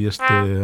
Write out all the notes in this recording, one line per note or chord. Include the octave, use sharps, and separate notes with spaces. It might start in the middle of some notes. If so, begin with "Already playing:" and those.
C4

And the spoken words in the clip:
este